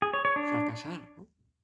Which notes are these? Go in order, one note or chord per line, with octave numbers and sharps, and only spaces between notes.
G#4
C#5
C#5
D4